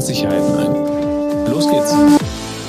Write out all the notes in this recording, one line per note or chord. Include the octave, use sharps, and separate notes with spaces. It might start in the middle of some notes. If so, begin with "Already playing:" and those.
Already playing: D#2 D3 G3 C4
D4
D4